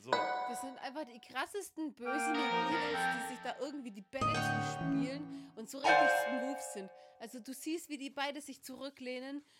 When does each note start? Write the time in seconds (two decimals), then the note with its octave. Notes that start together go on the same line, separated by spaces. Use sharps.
0.13 F#5 B5
2.06 A#3 G5
2.35 B3 A#4
2.51 F#2 F3 D#4
2.72 F2 A#4
2.94 A4 G5
4.21 A2 D3 D#5
4.34 C#5 F#5 G5
4.81 E3 C#4
5.84 C5 D5 F5 F#5 G#5 A#5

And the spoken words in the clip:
So. Das sind einfach die krassesten böse McEvils, die sich da irgendwie die Bälle zu spielen und so richtig smooth sind. Also du siehst, wie die beide sich zurücklehnen.